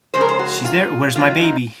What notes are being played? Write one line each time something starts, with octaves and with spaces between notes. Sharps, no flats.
F2 C#3 G#3 C5
A#4
C5
F#4
F4
G#2 D#3 F#3 F4
D#4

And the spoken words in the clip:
She's there. Where's my baby?